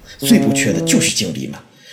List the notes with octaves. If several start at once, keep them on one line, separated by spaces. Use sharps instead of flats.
C#3
E3